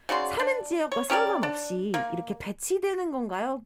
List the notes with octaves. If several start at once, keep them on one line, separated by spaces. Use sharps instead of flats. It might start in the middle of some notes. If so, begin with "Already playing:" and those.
C#3 F#4 D5 C6
D4
C#5
C#4 G4 A#4 D5
D4
A#3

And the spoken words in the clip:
사는 지역과 상관없이 이렇게 배치되는 건가요?